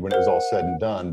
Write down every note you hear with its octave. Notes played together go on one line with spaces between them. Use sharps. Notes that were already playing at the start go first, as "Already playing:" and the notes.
A#4 C5 F#5